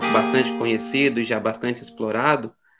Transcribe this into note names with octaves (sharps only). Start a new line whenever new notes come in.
A#3 G4 G#4